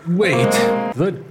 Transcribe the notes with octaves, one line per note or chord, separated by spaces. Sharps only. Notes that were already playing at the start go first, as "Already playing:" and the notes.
C4
A#3
G#3
A#3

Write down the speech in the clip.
Wait, the